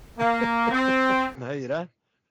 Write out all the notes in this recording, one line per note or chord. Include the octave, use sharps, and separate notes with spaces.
A#3
C4